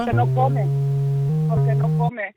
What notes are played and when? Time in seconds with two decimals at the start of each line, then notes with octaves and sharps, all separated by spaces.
0.13 A#2
0.23 C3
0.50 C#3
1.29 D#3
1.57 C#3
1.83 D#3